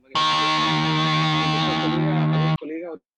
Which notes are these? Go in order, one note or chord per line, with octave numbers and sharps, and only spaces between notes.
D#2 D#3